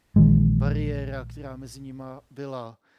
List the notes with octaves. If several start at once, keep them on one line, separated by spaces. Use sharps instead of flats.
A#1 D#3 E3 G#3